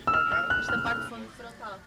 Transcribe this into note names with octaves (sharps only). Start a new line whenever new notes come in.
E6
F6
F6
F#6
F6
F6